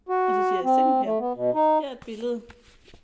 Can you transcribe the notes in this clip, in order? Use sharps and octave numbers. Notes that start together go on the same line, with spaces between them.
F#4
C4
A3
B3
B2
D#4